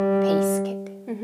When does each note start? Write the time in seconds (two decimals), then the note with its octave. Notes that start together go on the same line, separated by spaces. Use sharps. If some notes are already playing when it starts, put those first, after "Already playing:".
Already playing: G3